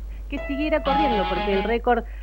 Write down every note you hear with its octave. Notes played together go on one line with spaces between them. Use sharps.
E5
F#3 G#5
G#3
F#3
F#3
G#3
G#3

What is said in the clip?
que, siguiera corriendo, porque el récord,